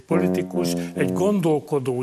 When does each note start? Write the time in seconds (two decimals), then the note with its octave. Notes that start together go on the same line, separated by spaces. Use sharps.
0.11 F#2
0.54 F2
0.96 F#2